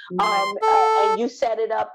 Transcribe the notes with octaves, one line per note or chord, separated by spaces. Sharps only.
C6
A4